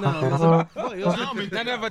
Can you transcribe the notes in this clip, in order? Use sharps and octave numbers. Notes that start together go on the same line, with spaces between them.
C#3
C3
C#3
E3
F3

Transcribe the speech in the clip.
Não, mas a, boy, eles Não, mas Não, não, não.